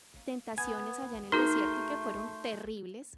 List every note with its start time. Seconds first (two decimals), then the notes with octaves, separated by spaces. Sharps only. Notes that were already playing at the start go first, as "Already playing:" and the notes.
0.58 B3 G#5
1.32 A3 D#4 F#4 G#4 A#4 C6 G6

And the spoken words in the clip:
tentaciones allá en el desierto y que fueron terribles.